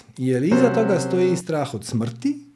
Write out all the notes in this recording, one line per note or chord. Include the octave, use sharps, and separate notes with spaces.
C3 F#3 C#4 F#4 A#4 C5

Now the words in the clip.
Je li iza toga stoji strah od smrti